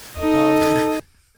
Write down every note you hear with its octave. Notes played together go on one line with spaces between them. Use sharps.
D#4 A4 D#5